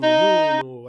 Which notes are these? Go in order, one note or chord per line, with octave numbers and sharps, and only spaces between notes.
D#4